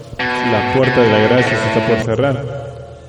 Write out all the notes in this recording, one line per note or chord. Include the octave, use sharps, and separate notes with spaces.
B2
B2
B2
A2